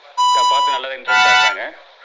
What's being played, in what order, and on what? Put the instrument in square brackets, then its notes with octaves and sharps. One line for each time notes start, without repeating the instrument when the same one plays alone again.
[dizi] B5
[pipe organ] F#5 A5 B5 [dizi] F6